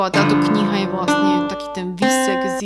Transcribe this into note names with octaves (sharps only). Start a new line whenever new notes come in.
G2 D3 F3
D4
C4